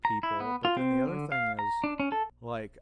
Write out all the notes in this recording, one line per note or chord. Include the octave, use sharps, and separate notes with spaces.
A#5
E4
B3
F4
C4
D3
F5
A#5
D4
C#4
A4